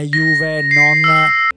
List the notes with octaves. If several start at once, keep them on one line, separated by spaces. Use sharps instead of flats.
A#6
C7
E6